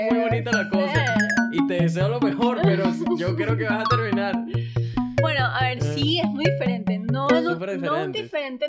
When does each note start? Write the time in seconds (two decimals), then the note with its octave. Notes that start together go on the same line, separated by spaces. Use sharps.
0.11 B3
0.31 A#2
0.52 G#3 F#6
0.73 G#3
0.95 A#2 G#6
1.07 F#6
1.16 G#3 G#6
1.30 G#6
1.37 A#3 F#6
1.58 C#4
1.79 E3
2.01 C#3
2.22 C#4
2.42 A#3
2.63 E3
2.85 A#3
3.06 A#3
3.27 A#2
3.49 A#2
3.70 A#3
3.85 C#6
3.91 A#2 D#6
4.12 A#3
4.33 A#3
4.54 A#2
4.76 A#2
4.97 B3
5.18 A#2 C#5
5.39 A#2
5.61 A#2
5.81 A#2
6.02 A#2
6.23 G#3
6.45 C#3 C#5
6.66 F#3
6.87 F#3
7.09 C#3
7.29 B3 B4